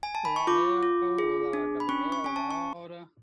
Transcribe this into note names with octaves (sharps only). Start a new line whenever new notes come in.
G#5
A5
B5
C#6
F4 D6
F4
G#4
D4
B5
C#4 C#6
C#6
C#4 G#5
A5
C#6